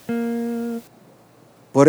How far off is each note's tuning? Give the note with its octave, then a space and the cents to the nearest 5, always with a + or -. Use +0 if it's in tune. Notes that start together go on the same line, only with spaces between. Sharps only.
A#3 +5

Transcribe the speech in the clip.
Por